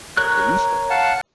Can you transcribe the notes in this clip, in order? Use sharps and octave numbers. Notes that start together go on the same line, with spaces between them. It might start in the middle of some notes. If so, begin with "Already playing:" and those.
A#4 C#5 F#6
F5 F#5 A5